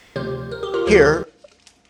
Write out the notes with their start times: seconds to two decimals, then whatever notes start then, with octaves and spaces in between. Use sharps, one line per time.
0.16 D2 C3 F3 G4 C5
0.51 A#4
0.63 G4
0.74 F4 A#4
0.87 D2 C3 F3 G4 C5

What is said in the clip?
Here,